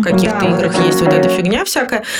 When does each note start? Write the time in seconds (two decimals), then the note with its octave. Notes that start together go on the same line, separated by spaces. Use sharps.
0.10 A2 F#3 A#3
0.42 A2 F#3 A#3
0.74 F#3 A#3 C#4 F#4
1.06 F#3 A#3 C#4 F#4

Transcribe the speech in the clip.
в каких-то да, играх вот есть вот, вот эта фигня всякая,